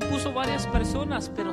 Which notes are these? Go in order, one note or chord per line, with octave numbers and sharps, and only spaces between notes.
F#2 D4 G#4 D#5
G#1 B2 G#3 A#3 A#4
F#2 E3 G3 A3 D#4